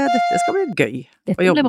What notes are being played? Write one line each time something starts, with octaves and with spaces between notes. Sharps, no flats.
F5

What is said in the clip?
dette skal bli gøy dette å jobbe med.